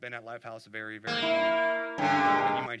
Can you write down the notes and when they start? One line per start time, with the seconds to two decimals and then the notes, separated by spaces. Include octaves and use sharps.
1.07 A#3
1.22 E4
1.98 G2 D3 C#4
2.25 A#2 G#3